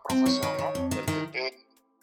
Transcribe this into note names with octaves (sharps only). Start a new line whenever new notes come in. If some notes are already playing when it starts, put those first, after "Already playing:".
C4
D#3 C#5
D#3
D#3
F2
D#3
D#3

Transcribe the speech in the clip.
profesión, ¿no? Perfecto. Eh,